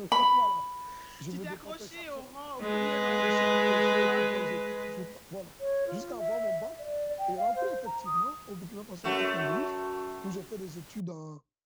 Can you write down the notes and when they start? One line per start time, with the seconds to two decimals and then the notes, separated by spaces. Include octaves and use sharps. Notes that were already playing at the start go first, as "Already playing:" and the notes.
0.12 B5
2.61 G#3 B4
5.60 C#5
5.87 F4
6.18 E5
6.79 D5
7.18 G5
7.37 F5
7.55 C5
7.85 A#5
8.05 D#6
9.04 F#2 A3 F#4